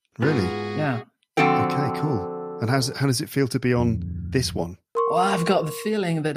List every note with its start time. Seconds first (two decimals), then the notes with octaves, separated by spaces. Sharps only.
0.22 G#2 B3 F4 F#4 G#4
1.37 D3 F3 C4 F#4 A4 G5
3.76 D1 F2
4.95 A#4 C6 C#6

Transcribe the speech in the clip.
Really? Yeah. Okay, cool. And how's it, how does it feel to be on this one? Well, I've got the feeling that